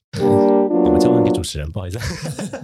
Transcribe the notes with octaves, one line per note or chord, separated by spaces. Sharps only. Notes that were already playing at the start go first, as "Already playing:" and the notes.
G3 A#3 D4 G4
F#3 A#3 B3 D4 F4